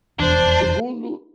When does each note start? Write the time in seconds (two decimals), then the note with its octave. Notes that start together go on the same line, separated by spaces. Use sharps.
0.19 F1 E2 D4 C5